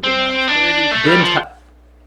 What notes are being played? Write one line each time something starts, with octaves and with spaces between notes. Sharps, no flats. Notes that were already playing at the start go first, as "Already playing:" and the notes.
C4
D4
A3
G3
F3